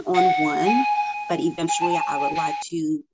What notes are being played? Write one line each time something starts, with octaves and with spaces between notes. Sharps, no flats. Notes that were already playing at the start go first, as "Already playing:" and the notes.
F#5
G#5
G#5
A5
G#5
G#5
G#5
G#5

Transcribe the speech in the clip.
on one, but eventually I would like to